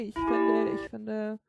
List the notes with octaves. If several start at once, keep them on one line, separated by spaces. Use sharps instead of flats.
E4
G#5
G4
D5